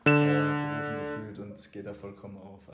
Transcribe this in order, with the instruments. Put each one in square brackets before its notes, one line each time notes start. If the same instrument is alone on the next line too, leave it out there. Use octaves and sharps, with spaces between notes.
[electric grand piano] D3 E7